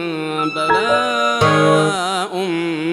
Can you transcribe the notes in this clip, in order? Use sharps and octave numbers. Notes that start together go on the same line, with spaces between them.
E6
A4 A#5 G#6
D5
D#3 C#5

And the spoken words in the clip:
بلاء